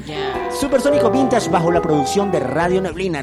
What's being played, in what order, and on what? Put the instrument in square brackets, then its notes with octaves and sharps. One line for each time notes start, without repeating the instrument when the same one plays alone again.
[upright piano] G4
F#4
[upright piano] F4 [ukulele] B4
[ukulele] B4
[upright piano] A4
[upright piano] G#4 [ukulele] D5
[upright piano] G4
F#4
[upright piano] F4 [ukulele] G5
[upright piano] E4 [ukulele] B4
[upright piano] G#4 [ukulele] B4
[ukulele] G5
F#4
B4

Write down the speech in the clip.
Ya. Supersónico Vintage bajo la producción de Radio Neblina.